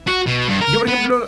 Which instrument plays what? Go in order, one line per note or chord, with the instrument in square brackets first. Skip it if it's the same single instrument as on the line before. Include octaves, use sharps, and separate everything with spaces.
[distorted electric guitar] F#4
B2
G2
A#4
B3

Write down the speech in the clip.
yo, por ejemplo,